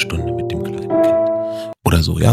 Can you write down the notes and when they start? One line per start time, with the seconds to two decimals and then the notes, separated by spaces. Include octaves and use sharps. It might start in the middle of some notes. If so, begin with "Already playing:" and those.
Already playing: A#2 G3
0.17 A#2
0.53 G3
0.90 A2 E4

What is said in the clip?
Stunde mit dem kleinen. Oder so, ja.